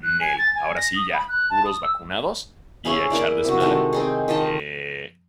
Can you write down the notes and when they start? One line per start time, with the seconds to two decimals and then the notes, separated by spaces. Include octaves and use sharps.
0.03 F#6
0.20 G#5
0.38 A6
0.55 G#5
0.76 A#6
0.95 D#6
1.14 B5
1.28 F#6
1.50 A5
1.65 D#6
1.83 E6
2.85 C#4 E4 G#4 F5
3.10 A#3 E4 D5
3.45 C3 F#4
3.60 C3 D#3 G#3 A3
3.93 C4 D#4 G#4
4.28 D#3 F4 D#5 A5